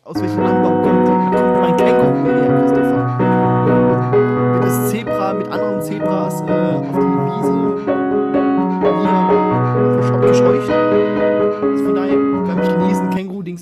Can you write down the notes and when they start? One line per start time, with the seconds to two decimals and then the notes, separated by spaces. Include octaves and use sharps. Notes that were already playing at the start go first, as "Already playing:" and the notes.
0.15 G#2
0.37 F#3 B3 F#4
0.61 G#2
0.84 F#3 B3 F#4
1.08 F#3
1.32 B3 F#4 D#5
1.55 F#3
1.78 B3 F#4 D#5
2.01 C#3
2.25 B3 F#4
2.49 C#3
2.73 B3 F#4
2.95 B2
3.19 F#3 B3 D#4 F#4
3.43 B2
3.66 F#3 B3 D#4 F#4
3.90 B2
4.12 G#3 B3 G#4 B4
4.37 B2
4.59 G#3 B3 G#4 B4
4.83 G#3
5.06 D#4 B4 D#5
5.30 G#3
5.53 D#4 B4 D#5
5.77 D#3
6.00 F#3 D#4 B4 D#5
6.24 D#3
6.47 F#3 D#4 B4 D#5
6.70 C#3
6.93 F#3 C#4 G#4
7.17 C#3
7.41 F#3 C#4 G#4
7.64 G#3
7.87 C#4 F#4 C#5
8.11 G#3
8.34 C#4 F#4 C#5
8.57 F#3
8.81 D#4 G#4 C#5
9.05 F#3
9.29 D#4 G#4 C#5
9.51 B2
9.75 G#3 B3
9.98 B2
10.22 G#3 B3
10.46 G#3
10.68 D#4 B4 D#5
10.92 G#3
11.16 D#4 B4 D#5
11.40 G#3
11.62 C#4 G#4
11.85 G#3
12.09 C#4 G#4
12.33 F#2
12.56 F#3 D#4 B4 D#5
12.80 F#2